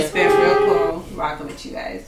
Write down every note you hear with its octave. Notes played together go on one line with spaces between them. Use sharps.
G4 G#4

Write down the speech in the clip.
It's been real cool rocking with you guys.